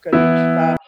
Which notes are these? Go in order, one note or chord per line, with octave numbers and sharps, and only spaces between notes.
E3 B3 E4